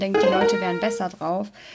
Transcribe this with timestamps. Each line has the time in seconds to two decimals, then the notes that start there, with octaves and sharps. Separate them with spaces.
0.14 G#4
0.23 C5
0.32 F#4
0.41 A#4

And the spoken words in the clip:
denkt, die Leute wären besser drauf.